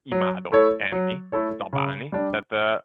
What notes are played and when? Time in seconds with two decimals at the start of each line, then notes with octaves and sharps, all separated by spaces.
0.12 F#3
0.52 A3 E4 A4 C#5
0.92 F#3
1.32 A3 E4 A4 C#5
1.73 C#3
2.12 G3 D4